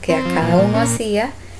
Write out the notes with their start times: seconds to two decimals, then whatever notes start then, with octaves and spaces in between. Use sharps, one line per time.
0.09 C4
0.25 F3
0.42 A#2
0.58 A#2
0.75 C#4